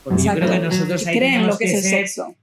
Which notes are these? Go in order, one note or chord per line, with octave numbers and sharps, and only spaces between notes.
F#2
F#3 A3
F#3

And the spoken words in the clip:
Porque yo creo que nosotros ahí creen tenemos lo que, es el ser, sexo.